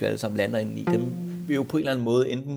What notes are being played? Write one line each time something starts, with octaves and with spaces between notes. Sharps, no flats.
F3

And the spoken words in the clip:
vi alle sammen lander ind i, den vil jo på en eller anden måde enten